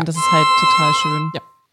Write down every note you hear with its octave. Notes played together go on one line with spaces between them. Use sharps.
C6 E6